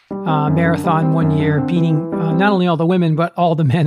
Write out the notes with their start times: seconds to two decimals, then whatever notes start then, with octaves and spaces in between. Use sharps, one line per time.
0.11 G3
0.28 C4
0.47 F#2
0.65 D3
0.84 G3
1.02 C4
1.21 F#2
1.40 D3
1.57 C4
1.76 E3
1.94 E3
2.12 G3
2.31 C4